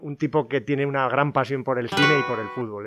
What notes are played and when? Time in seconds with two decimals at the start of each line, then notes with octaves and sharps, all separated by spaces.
1.92 G3
1.97 B4
2.02 F#4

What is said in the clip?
un tipo que tiene una gran pasión por el cine y por el fútbol.